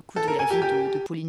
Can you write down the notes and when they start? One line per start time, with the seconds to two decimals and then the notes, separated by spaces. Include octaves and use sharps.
0.16 A4
0.28 A#4
0.39 G#5
0.50 G4
0.62 G4